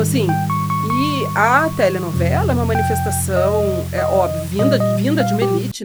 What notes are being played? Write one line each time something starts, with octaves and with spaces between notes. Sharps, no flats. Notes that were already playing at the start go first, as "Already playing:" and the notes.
Already playing: G#2 D#3 G3
G5
C#6
C#6
C#6
F2 C3 F3
G5
D#5
D#5
A#2 G3 D#5
D#5
F5
G4